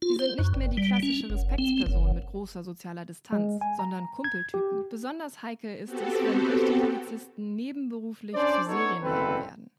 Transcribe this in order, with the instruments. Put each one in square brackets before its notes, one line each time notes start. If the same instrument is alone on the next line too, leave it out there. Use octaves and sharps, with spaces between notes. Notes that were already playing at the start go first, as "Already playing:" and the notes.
[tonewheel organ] F4
C5
F#2
G1
G3
C#4
F#1
C4
F#1
[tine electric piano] G#3
G#5
A#5
G#6
G4
[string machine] B3 C4 F#4 G4 A4
[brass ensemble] C#4 D4 C5 D5
B3 C#4 D#4 A4 C#5
F#1 E2 C4 A4 B4